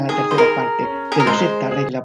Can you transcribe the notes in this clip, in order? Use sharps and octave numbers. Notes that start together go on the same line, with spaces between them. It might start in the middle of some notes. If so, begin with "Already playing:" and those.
Already playing: D#3
G#4
C5
G#4 A#4
C#4
G#4
A#4
G#3 C5
G#4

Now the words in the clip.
en la tercera parte de la sexta regla